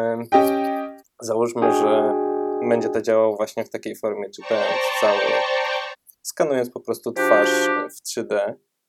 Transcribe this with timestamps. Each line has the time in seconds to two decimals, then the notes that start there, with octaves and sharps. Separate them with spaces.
0.32 C#4 G4 D#5 G5
1.61 D4 F#4 G#4 D#5 G5 G#5
4.37 C5 D5 G5 A5 A#5 C#6
7.17 F3 D4 F#4 G4